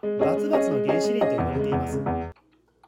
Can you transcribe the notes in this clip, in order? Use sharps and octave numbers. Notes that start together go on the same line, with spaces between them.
G#3
C#4 G#4 D#5
G#3
C#4 G#4 D#5
G#3
C#4 G#4 D#5
G#3
C#4 G#4 D#5
E2
C#3 G#3
E2
C#3 G#3
E2